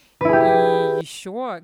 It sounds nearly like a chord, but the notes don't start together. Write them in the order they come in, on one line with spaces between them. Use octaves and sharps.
B4 E4 G#4 G4